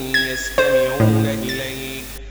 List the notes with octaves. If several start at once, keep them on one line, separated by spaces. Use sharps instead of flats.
G#6
C5
A2
A6